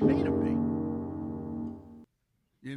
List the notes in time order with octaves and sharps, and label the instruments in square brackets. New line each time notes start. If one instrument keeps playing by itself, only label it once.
[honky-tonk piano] F#1 D#2